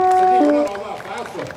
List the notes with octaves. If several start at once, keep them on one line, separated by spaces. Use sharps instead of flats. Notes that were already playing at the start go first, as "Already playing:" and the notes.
Already playing: F#4
D4